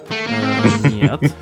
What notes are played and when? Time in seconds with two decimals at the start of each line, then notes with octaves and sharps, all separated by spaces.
0.11 A3
0.27 A#3
0.42 C4
0.59 A#3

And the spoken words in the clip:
Э, Нет.